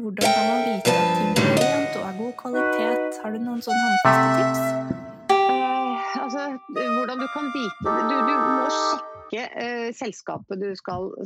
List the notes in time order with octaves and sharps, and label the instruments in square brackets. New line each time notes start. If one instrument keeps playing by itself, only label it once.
[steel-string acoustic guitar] A4 A#4 C5 E5 G5
G2 F3 B4 G#5 A5
F#2 A2 D3 D#3 G3
D#5 F#5
[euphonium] D#4 [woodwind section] F#4 B4
[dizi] F#5
[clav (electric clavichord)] C3 A3 [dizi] E5
[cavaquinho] G4
[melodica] D#5 D#6
F5 D6
D#4 G4 A4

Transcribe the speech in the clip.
Hvordan kan man vite at ting er rent og av god kvalitet? Har du noen sånn håndfaste tips? Uh, altså, hvordan du kan vite Du, du må sjekke eh, selskapet du skal